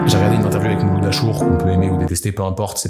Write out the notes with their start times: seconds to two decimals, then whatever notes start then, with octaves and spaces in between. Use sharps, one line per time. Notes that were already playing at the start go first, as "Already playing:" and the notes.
Already playing: D2 D3 F3
0.26 D2
0.65 D3 F3
1.02 D3
1.40 F3 A#3 F4
1.78 D3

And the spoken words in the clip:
J'ai regardé une interview avec Mouloud Achour, qu'on peut aimer ou détester, peu importe, c'est